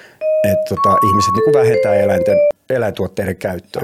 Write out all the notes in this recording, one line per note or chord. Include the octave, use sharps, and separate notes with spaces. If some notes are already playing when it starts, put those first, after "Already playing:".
D#5
C#6
A4
C5
D5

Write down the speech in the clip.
että tota, ihmiset niin kuin vähentää eläinten, eläintuotteiden käyttöä.